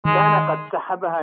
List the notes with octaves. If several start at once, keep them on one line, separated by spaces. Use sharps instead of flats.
D#3 G#3